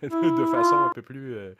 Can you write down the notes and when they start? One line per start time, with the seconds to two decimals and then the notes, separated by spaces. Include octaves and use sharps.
0.09 E4
0.55 F4